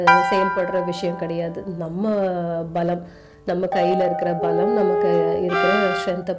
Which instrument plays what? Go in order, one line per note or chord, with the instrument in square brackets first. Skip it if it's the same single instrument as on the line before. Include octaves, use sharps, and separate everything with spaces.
[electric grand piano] G5 B5 F6 G6 D7
[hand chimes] D#5 G5
[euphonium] G#4
[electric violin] G4 F5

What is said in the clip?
செயல்படுற விஷயம் கிடையாது. நம்ம பலம் நம்ம கையில் இருக்கிற பலம் நமக்கு இருக்கிற ஸ்ட்ரென்த்தை